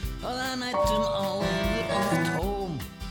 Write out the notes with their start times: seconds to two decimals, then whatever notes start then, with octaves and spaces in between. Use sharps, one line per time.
0.73 D5 A#5 C#6
1.40 E3 F3 E4
1.89 G3 A#3 C#5
2.11 E3 B3